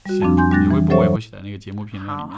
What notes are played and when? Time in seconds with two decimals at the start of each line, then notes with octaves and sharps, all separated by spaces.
0.06 G3 F#4
0.22 F2 F3 C4 D4
0.37 G#5 C6 G6
0.52 G3 D4 F#6 A6 A#6
0.71 E3
0.90 F#3 A4 C5 C#5 E5 C#6